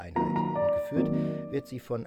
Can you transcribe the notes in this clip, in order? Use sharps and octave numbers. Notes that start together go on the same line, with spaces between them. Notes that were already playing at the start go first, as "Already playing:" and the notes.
D#3 F#3 A#3 F4 A#5
A#5
D5
F2 D#3 F#3 A#3